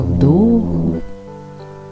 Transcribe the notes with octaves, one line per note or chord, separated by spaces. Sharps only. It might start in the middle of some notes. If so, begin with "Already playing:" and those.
Already playing: F2
F2
E2